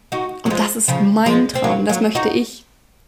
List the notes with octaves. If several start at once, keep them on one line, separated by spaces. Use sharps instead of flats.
D#4 F#4
F#3
F3 G#3
C#3 F3
F3 G#3
C4
F#3 A#3
F#3 A#3
D#4 F#4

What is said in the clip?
Und das ist mein Traum, das möchte ich.